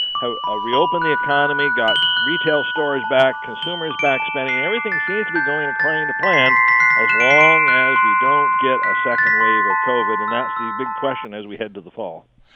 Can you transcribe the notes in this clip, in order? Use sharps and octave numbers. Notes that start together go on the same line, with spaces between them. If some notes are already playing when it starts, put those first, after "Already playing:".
Already playing: F#7
D6
B5
B5
F#6
F#6
F#6
F#6 F#7
G7
F#7
F#6
F#6
A5
A5
D6
F#6 G7
D6
D7
E7
A5
F#6 C7
D6
A6
F#6
A5 G6
A5
A6
A5
C6 B6
C7
B6
C6
C7
B6
F#6 C7
B6
F#6 E7
D7
C7
C6 D7
F#6
C6
C6
C6
F#6 B6
F#6
A6
B6
C6
A5
C6
E6
E6
A5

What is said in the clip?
have uh, reopened the economy, got retail stores back, consumers back spending, everything seems to be going according to plan as long as we don't get a second wave of COVID. And that's the big question as we head to the fall.